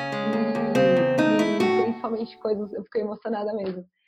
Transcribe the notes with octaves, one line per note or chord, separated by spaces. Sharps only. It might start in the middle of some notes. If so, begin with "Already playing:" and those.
Already playing: C#3 C#4
G#3
D#2
D#2
C#3 C4
E2
A3 D#4
A3 E4
A2 F#4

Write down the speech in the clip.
e, e principalmente coisas, eu fiquei emocionada mesmo,